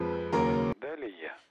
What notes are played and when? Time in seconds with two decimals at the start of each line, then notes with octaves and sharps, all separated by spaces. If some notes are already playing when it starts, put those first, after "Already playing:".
Already playing: F2 F3 G#3 B4
0.33 D#2 C#3 F#3 A#3 A#4 A#5